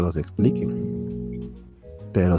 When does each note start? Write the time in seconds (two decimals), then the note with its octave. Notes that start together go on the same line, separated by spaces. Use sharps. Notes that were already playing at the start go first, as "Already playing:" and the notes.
0.39 B2 F#3 A#3 G#4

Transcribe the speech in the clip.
los expliquen. Pero